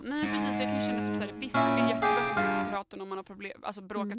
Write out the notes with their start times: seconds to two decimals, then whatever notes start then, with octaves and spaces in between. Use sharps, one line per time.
0.23 G#2
1.55 A#2 C#4 E4
2.02 G4 G#4 F5 G#5
2.37 G2 F4